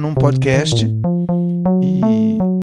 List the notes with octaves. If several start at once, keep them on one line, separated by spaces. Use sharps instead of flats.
C3
D#3
A#2
A2
F3
F3
F#3
A3
F#3